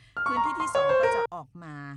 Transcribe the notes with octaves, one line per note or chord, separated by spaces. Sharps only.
F6
C#6
A#5
C6
C6
C#5
C5
A#4